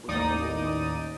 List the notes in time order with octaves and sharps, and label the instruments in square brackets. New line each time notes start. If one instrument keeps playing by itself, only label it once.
[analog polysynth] A1 D#2 D#4 D5 D#6